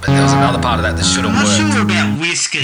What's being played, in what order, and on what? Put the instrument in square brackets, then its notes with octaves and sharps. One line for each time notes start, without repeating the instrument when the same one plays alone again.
[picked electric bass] F#2 [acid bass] C#3
[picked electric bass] E2
F#2
E2
E2
F#2
G#2